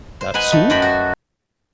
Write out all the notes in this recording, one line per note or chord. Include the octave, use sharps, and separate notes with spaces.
C5
D#4 B4 F#5 G#5
A3 D#4
F#2 F#4 G5 B5
F#4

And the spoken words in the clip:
dazu.